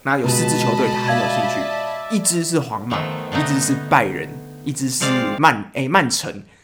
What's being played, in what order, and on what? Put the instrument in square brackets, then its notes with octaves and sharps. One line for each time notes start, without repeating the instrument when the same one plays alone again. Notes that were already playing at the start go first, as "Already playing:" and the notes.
[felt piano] C#2 B2 [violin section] D#5 A5 B5
[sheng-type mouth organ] D5 E5 [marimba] F5 G#6
[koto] D#3 F3 A3 B3
D3 A3 B3 D#4
F3 G#3 C4 D5 F5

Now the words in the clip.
那有四支球队他很有兴趣，一支是皇马，一支是拜仁，一支是曼哎曼城，